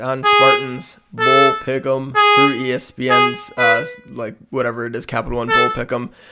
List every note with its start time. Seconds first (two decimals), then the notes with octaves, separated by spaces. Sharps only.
0.25 G#4
1.20 A4
2.16 G#4
3.10 G#4
3.58 B4
5.49 A4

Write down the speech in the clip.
on Spartans bowl pick'em through ESPN's uh, like whatever it is, Capital One bowl pick'em.